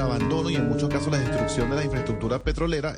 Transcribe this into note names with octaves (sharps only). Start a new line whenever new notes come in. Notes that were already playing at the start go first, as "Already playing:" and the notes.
Already playing: F2 C#3
F#2
D3
F#2 G4
G#4
D#3
A4
G#2 G#4
E3 A4